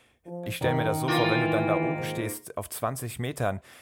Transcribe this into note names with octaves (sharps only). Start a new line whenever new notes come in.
F3
F#2 D#3
E3 A#3 F4
G#2